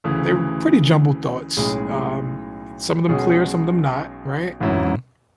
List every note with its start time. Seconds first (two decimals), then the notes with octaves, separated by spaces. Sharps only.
0.04 D2 C#3 E3 A3
1.57 B1 A2 G#3 C#4 G#4
3.09 B1 B2 G#3 C#4 G#4
4.60 A1 G#2 F#3 C#4 E4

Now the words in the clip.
they're pretty jumbled thoughts, um, some of them clear, some of them not, right? mm-hmm